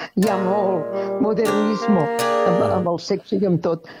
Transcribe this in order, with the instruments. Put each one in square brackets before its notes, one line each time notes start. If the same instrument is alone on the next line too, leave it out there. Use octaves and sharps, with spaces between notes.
[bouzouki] A#2 G#3 [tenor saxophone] A#3
[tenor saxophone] G3
[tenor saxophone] D4 [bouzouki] G4 A#4 C5
[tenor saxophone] A#3
[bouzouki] D4 G4 G#4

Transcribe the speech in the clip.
hi ha molt modernisme amb, amb el sexe i amb tot.